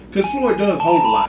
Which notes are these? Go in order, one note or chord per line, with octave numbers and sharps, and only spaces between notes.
G#5
A5
A#5
A5
B5
A#5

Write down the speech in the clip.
Because Floyd does hold a lot